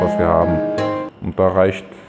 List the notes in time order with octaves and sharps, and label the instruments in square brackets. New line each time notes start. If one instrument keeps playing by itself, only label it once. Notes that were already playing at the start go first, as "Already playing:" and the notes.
Already playing: [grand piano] E3 F3 [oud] G#3
[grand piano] E3
E3
D#3
[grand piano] D#3 [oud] C4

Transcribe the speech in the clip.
was wir haben? Und da reicht,